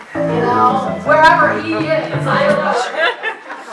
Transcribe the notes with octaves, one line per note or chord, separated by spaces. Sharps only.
A1 D5
A2 A#4
G4
A2 A4
G3 C#5
F2 E5
C#3 E5
A1
A2
A2
G1
E3
G1
G3 C#5
D5
G3 C#5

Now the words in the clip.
you know, wherever he is. I don't know.